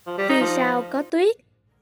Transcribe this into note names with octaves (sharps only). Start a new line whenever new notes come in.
F3
G3
D#4
F3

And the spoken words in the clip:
Vì sao có tuyết?